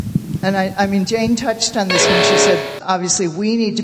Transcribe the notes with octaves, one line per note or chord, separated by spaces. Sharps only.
G#4 B4 C#5 D5 E5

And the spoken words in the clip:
And I, I, mean, Jane touched on this when she said, obviously, we need to